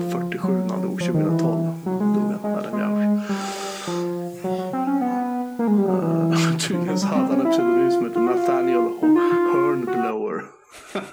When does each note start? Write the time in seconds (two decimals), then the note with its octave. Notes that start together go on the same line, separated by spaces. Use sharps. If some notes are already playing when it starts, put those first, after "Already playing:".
Already playing: F3
0.44 F#3
1.01 F3
1.14 D#3
1.29 E3
1.86 F#3
2.00 G#3
2.44 G#3
2.73 G#3
3.29 G3
3.87 F3
4.44 F#3
4.58 F#3
4.73 C4
4.87 C#4
5.01 B3
5.59 A#3
5.67 G#3
5.78 G3
5.88 F#3
6.02 E3
6.73 F3
6.88 F#3
7.02 G3
7.15 C4
7.31 C#4
7.45 E4
7.59 F4
8.15 F4
8.27 F#4
8.37 F4
9.03 D#4
9.16 F4
9.30 F4
9.87 F#4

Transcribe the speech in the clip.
47 när han dog 2012. Ja. Dog han, Adam Jauch. Uh, tydligen så hade han en pseudonym som heter Nathaniel Hornblower.